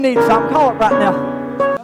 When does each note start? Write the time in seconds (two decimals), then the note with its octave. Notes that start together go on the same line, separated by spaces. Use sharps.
0.16 E2 C#3 E3 B3 D4 A#4
0.91 E2 C#3 E3 B3 D4 C#5
1.60 C#5